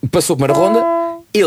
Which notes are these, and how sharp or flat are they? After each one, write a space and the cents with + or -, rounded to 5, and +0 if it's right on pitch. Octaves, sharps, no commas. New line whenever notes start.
E4 +35